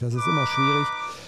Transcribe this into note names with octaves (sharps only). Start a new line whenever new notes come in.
D#4 B4 D6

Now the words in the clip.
Das ist immer schwierig,